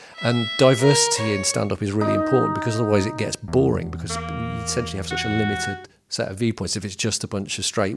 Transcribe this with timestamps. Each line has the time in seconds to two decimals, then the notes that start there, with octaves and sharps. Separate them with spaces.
0.16 E5
0.80 A#4
1.17 C#5
2.01 D#4
3.48 E2
4.10 A#3
5.11 F#4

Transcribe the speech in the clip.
And diversity in stand up is really important because otherwise it gets boring because we essentially have such a limited set of viewpoints if it's just a bunch of straight